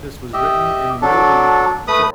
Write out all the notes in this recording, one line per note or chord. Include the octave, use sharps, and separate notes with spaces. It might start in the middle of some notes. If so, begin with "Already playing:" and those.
G4 D#5 E5
F#3 D4 A4
A3 B4 B5 D#6